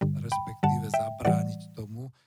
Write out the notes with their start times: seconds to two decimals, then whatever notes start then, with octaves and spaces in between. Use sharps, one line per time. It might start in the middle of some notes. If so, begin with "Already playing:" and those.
0.01 G2 D3 G3
0.32 G5 B5
0.63 G2 D3 G3 F#5 A5
0.94 E5 G5
1.25 A2 E3 G3 D5 F#5